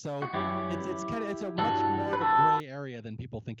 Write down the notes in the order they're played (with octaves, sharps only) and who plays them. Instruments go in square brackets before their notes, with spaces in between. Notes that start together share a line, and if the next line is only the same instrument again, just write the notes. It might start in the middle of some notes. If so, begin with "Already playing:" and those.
[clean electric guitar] F#4
F#2 E3 G3 C#4 E4 G4
G2 E3 G3 F#4 A4
B4
F#4 A4